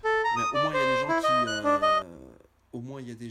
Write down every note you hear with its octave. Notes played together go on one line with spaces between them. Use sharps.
A4
A#5
D#6
D5
C5
E4
D#5
F#6
D4
D#5